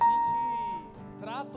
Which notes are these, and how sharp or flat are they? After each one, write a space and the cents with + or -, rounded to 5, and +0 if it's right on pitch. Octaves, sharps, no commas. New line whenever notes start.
A#5 +5